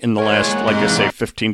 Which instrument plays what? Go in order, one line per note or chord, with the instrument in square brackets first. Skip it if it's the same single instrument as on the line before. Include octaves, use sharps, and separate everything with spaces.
[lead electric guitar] A#4 C5 [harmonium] C#5 G#5
[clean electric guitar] A2 G#3 F4
[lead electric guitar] G#3 [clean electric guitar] A#3 F#5
[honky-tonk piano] G#2 C3
[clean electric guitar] E3 C#4 [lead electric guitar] F5 [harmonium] F#5
[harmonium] B2 [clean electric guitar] G3 G4 D5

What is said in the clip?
in the last, like I say, 15